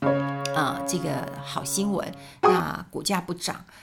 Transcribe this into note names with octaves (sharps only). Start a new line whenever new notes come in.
C#3 C#5
F#4 G#4 G5 C#6 D#6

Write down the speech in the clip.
呃，这个好新闻，那股价不涨，